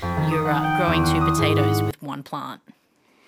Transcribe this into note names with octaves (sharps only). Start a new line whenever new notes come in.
F2
D#3
D#6
F#5
G5
E2
F#6
D#6
G#2
F#5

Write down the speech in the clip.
you're uh, growing two potatoes with one plant